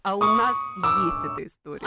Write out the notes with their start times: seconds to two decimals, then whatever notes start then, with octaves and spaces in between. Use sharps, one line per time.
0.21 C#6 D#6
0.83 D6 E6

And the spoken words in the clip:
А у нас есть эта история.